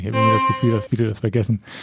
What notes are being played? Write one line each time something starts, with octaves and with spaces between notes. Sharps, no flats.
C4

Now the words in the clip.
Ich habe irgendwie das Gefühl, dass viele das vergessen.